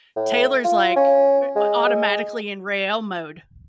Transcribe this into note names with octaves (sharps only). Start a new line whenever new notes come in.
A2
F4
C#4
G#3
G#3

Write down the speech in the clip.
Taylor's like uh, automatically in Raelle mode.